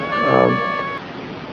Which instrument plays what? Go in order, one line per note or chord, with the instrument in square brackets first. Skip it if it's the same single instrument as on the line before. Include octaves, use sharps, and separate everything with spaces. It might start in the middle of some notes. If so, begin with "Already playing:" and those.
Already playing: [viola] C#5
[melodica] D5
D5